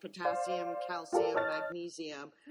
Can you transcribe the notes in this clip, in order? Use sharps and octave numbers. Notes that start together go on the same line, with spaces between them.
C5 D5 F5
F4 G4 A4 A#4 D5
C#5 D#5 A5 F6 F#6 A6